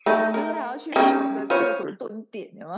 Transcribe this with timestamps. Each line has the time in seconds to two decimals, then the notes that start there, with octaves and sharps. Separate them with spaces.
0.06 A3 D#4 A4
0.34 A#4
0.96 C#4 D#4 G4
1.50 F4 C5 C#5